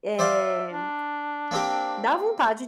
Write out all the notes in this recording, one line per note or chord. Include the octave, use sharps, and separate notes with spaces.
C5 D5 E5 F5
D4
A#3 C4 G4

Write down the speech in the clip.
é dá vontade